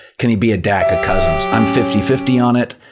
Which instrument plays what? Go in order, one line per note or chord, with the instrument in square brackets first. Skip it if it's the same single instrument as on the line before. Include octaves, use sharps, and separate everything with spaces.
[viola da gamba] F#3 G4 [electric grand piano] E5
[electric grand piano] C#4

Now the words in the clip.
Can he be a Dak, a Cousins? I'm 50 50 on it.